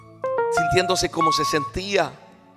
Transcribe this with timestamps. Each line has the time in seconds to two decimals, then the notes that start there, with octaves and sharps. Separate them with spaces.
0.24 C5
0.38 A#4
0.57 F5
1.21 C#6